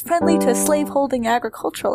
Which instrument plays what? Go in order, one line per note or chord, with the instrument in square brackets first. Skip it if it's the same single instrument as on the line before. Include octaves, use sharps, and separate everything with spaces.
[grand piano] G3 D4 G4 B4